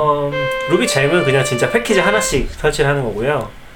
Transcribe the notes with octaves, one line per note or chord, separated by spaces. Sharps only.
C5
D5
C5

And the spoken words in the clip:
어, 루비 잼은 그냥 진짜 패키지 하나씩 설치를 하는 거고요.